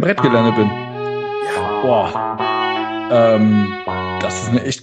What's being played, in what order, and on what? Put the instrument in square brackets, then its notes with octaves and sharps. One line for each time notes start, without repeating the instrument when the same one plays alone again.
[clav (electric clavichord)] B2 [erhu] F#4
[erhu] G#4
[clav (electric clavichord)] F#2
G#2
A2
A2
[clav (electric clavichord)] A2 [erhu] F#4
[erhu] E4
F#4
F#4
[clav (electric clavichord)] F#2 [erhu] F#4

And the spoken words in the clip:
Brett gelandet bin? Ja. Boah. Ähm, das ist eine echt